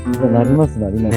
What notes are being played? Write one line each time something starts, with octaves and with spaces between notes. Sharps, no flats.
B2
C4
C4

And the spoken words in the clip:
いやなります、なります。